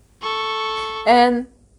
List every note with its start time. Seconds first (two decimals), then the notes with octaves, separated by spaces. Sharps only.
0.22 A4 C#6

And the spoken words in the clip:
En